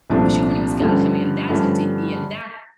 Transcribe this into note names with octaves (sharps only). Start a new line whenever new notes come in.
C2 A#2 F3 A3 D4
G2 D3 F3 A3 C#4
G2 D3 F3 A3 C#4